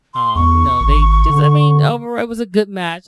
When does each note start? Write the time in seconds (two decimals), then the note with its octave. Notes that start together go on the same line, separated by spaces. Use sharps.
0.14 C6
0.35 E2 C#6
0.80 G#1
1.29 D3